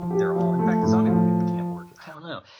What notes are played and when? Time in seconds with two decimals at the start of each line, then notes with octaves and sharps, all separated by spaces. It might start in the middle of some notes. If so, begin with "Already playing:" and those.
Already playing: F3
0.10 G4
0.35 F3
0.59 A3
0.82 A2
1.07 F3